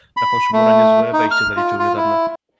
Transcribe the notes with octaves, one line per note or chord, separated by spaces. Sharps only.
B5
A3
D#4
F6
F4
F4
E4